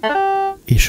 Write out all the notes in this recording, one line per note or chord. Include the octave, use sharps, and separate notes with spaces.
A3
D4
G4